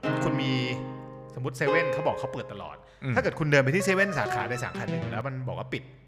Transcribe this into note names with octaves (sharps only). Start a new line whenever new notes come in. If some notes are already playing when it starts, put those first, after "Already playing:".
C3 D#3 G#3 C4
G#4 C5
C#5
D#5
D#5
F#4
A#2
E6
G3
E3
A#2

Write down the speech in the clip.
คุณมีสมมติเซเว่นเขาบอกเขาเปิดตลอดอืมถ้าเกิดคุณเดินไปที่เซเว่นสาขาใดสาขาหนึ่งแล้วมันบอกว่าปิด